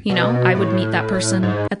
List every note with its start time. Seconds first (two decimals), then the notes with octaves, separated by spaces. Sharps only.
0.10 B2
0.55 A2
1.43 G#2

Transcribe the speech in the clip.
You know, I would meet that person at